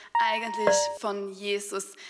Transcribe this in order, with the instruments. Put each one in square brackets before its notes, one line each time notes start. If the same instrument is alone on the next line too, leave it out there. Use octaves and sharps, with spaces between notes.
[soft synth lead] A#5
[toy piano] D5